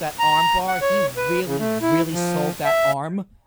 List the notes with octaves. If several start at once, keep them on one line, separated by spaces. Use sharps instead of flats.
A#5
F#5
C#5
B4
C#3
A3
E4
F3
E5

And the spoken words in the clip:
that arm bar. He really, really sold that arm.